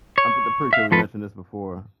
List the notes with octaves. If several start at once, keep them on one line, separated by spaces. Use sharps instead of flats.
C#5
E5 F5
F2 F3 A4 B4